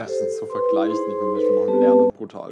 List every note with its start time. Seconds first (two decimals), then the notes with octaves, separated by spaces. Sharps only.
0.06 G4 A4 C5
0.50 B4 C6
0.70 E4
0.90 D#4 G#4 C5 C6
1.35 A4 B4
1.68 B3 C4 G4 B4 A5